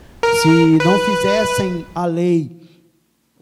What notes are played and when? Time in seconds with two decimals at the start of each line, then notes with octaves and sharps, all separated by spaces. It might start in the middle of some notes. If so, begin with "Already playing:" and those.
0.23 A#4
0.80 B4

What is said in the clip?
Se não fizessem a lei